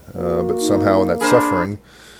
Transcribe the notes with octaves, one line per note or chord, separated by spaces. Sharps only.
A#3 F#4
D#4
D4 G#4 A#4 C5 B5